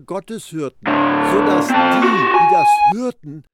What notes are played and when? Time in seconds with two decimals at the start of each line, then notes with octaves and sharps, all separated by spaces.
0.87 A2 D3
1.70 C4 A5
2.03 F#4 G4
2.34 G#5